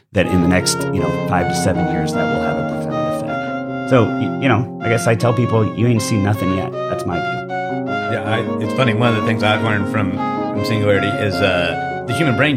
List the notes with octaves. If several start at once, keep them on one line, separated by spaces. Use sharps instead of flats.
F2 G#4
C#3
F3 A#4
C#3
F2 C5
F2
F3 F#5
F2
D#3 F#5
A#3
A#3 F5
C#4
D#3
D#3
D#3 D#5
C#4
C3 F5
C4
C3 F5
C3
C3
F3
C3
C3
F3 F5
F3
D#4 C#5
C3
C4
C3
C3 C5
C4
C3 C#5
F#3
F#3 D#5
F4
F#3 F5
C#4
C#4 F#5
C3
G#2 F5
C#4
G#2 C#5
A#3
G#2 C5
G#2
G#2 C#5
A#3
D#4 A#4
C#3
C4
C4
G#3 G#4
D#4
C#3 C5
C4
C#3 F5
C#4
F2 F5
C#3
C#4 F#5
F#3
C#3 F5
F2